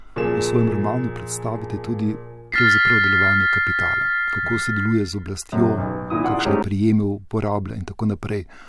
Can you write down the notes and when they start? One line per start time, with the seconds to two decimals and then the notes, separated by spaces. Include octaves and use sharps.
0.16 A#2 F3 G#4 E7
2.52 F6 A6 B6 C7
5.52 F#2 C3
5.78 B1
6.10 A#2 D#3 E4 D#6
6.24 F4 D5 F#5
6.44 G#3 A3 C4 C#4 D#4 G4